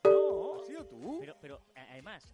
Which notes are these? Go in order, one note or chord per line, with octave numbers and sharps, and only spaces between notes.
G4 A4 D5